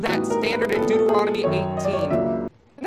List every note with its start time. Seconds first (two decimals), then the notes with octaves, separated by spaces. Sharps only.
0.07 A2 E3 G3 B3 D#4 F#4
0.30 A#4
0.42 A#4
0.52 B4
0.75 A#2 G3 B3 A4
0.93 A4
1.09 G#4
1.27 A4
1.43 F#2 D#3 F#3 C#5
1.77 D#5
1.84 D5
1.93 C#5
2.00 D5
2.10 C#2 C#3 F#3 A#3 D4 E5